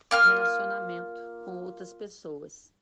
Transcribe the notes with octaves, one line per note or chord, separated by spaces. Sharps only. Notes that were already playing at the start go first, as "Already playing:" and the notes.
A#3 F4 F6